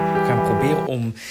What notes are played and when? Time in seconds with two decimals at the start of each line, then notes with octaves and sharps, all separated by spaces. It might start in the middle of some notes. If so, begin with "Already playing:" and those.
Already playing: E3 G3
0.15 G4
0.37 E3
0.59 G4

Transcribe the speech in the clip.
gaan proberen om...